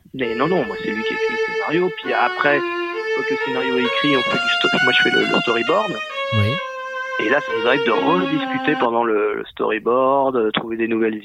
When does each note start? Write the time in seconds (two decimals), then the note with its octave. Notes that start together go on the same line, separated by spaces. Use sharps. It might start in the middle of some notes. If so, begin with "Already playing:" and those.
0.22 A4
0.67 A4
2.04 F#4
2.49 F4
2.95 A4
3.40 A#4
3.85 C#5
4.31 F5
4.76 F#5
5.22 F5
5.67 D#5
6.12 C#5
6.58 C5
7.49 A#4
7.95 C#4
8.39 C4